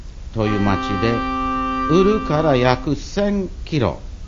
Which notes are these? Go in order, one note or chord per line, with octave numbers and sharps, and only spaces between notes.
C4 G4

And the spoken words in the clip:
という町で、ウルから約1000キロ、